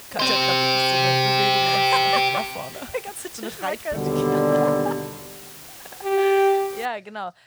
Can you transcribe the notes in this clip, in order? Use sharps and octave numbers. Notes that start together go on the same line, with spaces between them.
G4 C5
D#2 B2 D3 G3
G4